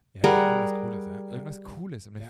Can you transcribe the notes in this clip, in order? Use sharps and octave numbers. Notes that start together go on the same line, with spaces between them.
G3 G#4 A#4 F#5